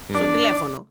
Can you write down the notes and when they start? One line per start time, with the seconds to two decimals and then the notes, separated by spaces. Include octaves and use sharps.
0.15 D4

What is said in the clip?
Στο τηλέφωνο.